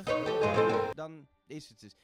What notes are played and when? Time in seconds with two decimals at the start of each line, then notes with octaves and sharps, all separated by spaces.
0.07 D#4 B4 C#5
0.26 G4 A4
0.42 G2 G#3 D#5
0.54 E3 C4 A4
0.69 C4 A#4